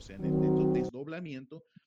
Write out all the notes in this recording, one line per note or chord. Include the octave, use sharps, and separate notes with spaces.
D#3 F#3 C4